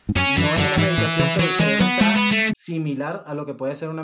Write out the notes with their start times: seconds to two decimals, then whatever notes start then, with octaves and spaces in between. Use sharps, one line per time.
0.09 G#2
0.16 F#2 C#4
0.37 F#2 E3
0.57 F#2 D3
0.77 G#2 E3
0.98 A2
1.19 C#3
1.39 E3 F#3
1.59 E3 G#3
1.80 F#3 B3
2.01 G#3 A3
2.15 B3
2.31 A3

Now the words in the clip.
no es una meditación, pero el cerebro está similar a lo que puede ser una